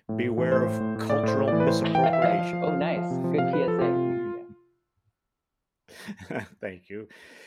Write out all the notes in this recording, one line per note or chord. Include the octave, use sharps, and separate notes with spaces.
A2
A2
E3
A2 C5
A2
A2
A2
A2 D5
A2 C5
A2
E3 D5
B4
A2 C5
E3
E3 G5
F5
E3 E5
F3 F5
F3
F3
F3
F3
F3
C3
F3
C3 F5
F3 B4
F3 A4
G4
C3 F4
C3